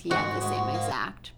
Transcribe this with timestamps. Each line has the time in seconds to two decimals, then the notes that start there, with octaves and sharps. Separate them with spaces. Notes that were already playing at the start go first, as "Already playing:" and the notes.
0.10 G#2 F#4
0.42 G#2
0.74 A#3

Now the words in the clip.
he had the same exact